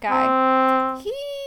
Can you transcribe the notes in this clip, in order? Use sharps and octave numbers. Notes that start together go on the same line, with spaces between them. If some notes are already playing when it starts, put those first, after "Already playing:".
C4